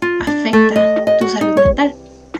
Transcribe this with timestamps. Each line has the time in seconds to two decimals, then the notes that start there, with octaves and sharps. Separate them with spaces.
0.02 F4
0.27 D4
0.53 A3
0.76 D#5
1.07 D#5
1.21 F#4
1.41 D#4
1.57 C#5